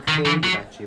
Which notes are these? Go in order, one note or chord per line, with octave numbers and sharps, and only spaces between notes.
D#3
E3
F#3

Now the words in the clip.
خیلی بچه